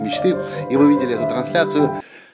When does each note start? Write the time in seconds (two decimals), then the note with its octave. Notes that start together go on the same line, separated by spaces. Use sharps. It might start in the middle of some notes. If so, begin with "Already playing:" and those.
Already playing: D3 F5
0.13 D5
0.23 G3
0.34 C5
0.55 D3 B4
0.76 B4
0.86 G3
0.96 C5
1.17 D3 E5
1.48 G3
1.79 D3 G5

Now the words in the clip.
мечты, и вы видели эту трансляцию,